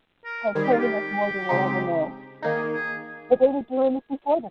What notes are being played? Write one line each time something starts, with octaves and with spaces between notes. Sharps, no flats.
A#4
D#3 G3 C4 D#4 G#4
G4
F4
G4
C#3 G#3 C4 D#4
D#3 A#3 D#4 G#4
G#4